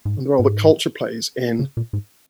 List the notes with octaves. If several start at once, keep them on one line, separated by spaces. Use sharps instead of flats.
G#2
G#2
C#3
A#2
G#2